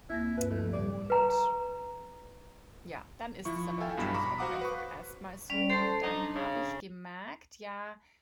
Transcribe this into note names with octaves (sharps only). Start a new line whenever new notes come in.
D2 A#3 E4 A#6
G2 B4
F3 A3
A2 C#3 G3 D5
B4 A#5
F3 E4 C#6
A4 E5 F5 G5 G#5
B1 G2 B2 B5 B6 E7
A#5 B5 C#6 D6
F#4 C5 F5 F#5 D6 D#6
B4 C#6
G3 C#4 D5
A4 C5 A5
D4 D#4
C#3